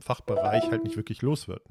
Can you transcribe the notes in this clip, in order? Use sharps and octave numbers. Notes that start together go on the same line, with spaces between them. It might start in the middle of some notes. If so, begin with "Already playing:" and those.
B4
E5
F#5
E5
E4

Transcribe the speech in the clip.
Fachbereich halt nicht wirklich los wird.